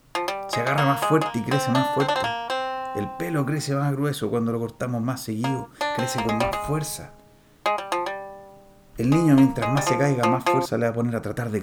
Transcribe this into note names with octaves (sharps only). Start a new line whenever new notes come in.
F3
G3
G#3
G#3
A#3
G#3
G#3
A#3
C4
D4
C4
D4
C4
A#3
C4
A#3
D4
C4
A#3
G#3
G3
G#3
G#3
G3
F3
G3
G#3
A#3
G#3
G3
F3
F3
F3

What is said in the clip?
se agarra más fuerte y crece más fuerte. El pelo crece más grueso cuando lo cortamos más seguido, crece con más fuerza. El niño mientras más se caiga, más fuerza le va a poner a tratar de